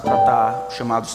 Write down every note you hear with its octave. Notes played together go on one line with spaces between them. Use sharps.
B4 D5 G5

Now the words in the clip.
tratar chamados